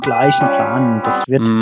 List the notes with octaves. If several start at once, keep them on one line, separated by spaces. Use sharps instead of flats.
G4 B4
F3 G3 C#4
G3 B3 C4